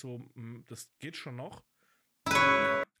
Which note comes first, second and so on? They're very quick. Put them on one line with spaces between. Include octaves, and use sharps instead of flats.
E4 B4 C#5